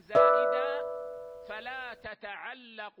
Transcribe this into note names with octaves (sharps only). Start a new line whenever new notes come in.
B4 D5 E5